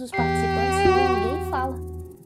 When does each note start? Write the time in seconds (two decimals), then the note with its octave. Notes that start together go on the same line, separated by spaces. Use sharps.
0.14 E2 G4 C7
0.85 F#4